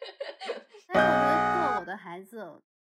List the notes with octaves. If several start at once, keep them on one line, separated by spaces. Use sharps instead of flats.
B1 G#4 D#5 F#5 G6